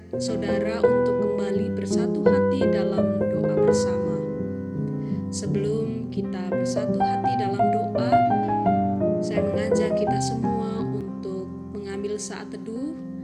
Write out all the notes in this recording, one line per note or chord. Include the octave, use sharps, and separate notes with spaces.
B2 C5
G#3 C5
B2 B4
G#3
G2
F3 G#3
G2 B4
F3 G#3 C5
G#2 D5
C5
D#3 G#3
C5
G#4
G#2 B4
D#3 G#3
G2
D3 G#3
G2
D3 G#3
B2
G3
B2 C5
D5
G3
G5
B2 G5
G#3 F5
B2 D5
F5
G#3 G5
G#5
G2 F5
F3 G#3 D#5
G2 D5
C5
F3 G#3 B4
D#5
C3 G5
G3 G#5
C3